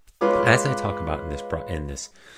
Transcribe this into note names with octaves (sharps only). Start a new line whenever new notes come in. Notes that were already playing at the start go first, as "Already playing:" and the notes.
G#3 F4 B4 C#5 D6